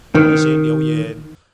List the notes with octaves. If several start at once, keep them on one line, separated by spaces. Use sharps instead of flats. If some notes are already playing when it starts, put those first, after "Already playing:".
D#3